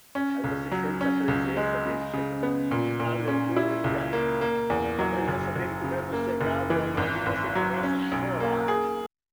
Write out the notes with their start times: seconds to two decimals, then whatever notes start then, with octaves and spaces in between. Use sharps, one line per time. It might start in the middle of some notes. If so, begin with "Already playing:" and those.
0.15 C#4
0.44 C#2
0.72 F#3
1.01 C#4
1.28 C#2
1.57 G#3
1.85 C#3
2.13 C#3
2.43 B3
2.71 A#2
3.00 A#2
3.28 C#4
3.56 E4
3.84 C#2
4.13 A#3
4.41 A#3
4.70 E2
4.99 F#3
5.28 F#1
5.55 F#1
5.84 C#3
6.13 A#3
6.41 F#1
6.70 E3
6.97 G#1
7.26 G#1
7.55 F#3
7.83 C#4
8.12 B1
8.40 A#3
8.68 G#4